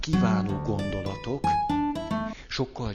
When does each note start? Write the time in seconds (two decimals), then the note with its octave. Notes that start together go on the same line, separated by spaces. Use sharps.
0.13 F#3
0.49 D2
0.79 D5
1.06 B4
1.44 G#5
1.69 D4
1.95 E4
2.11 A3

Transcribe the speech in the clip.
kívánó gondolatok sokkal